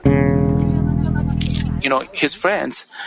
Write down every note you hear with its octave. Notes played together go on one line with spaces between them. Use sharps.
E1 C#3